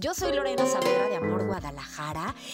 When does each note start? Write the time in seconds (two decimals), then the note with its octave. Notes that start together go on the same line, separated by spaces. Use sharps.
0.23 G4 G#4 C#5
0.58 C4
0.82 B4 C6
1.22 G#2 A4 B6